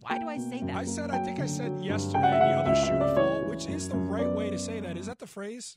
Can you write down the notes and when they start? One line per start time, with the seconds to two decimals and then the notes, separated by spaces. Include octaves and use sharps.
0.10 A#3 G5
0.36 B2
0.62 F#2
0.86 A#3
1.12 F#3 G5
1.38 D3
1.64 F#3
1.89 G2
2.14 C#3 G5
2.23 F#5
2.32 E5
2.40 C#3 F#5
2.66 C#2 E5
2.83 E5
2.91 C#3
3.00 D5
3.16 E3 C#5
3.42 E3
3.68 F#2
3.93 F#2
4.19 B3 D5